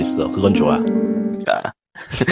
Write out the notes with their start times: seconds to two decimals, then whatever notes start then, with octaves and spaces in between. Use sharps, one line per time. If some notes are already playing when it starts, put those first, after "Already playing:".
Already playing: C4 D#4 F4
0.43 A3
0.55 A#3
0.66 A3
0.84 G3
0.95 A3
1.05 A3
1.16 G3